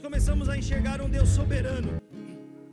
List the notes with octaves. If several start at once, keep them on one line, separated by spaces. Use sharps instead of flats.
G1
D2
A2
G#1
A3
D2
G#1
F#2
G#2
E4
D#2
E2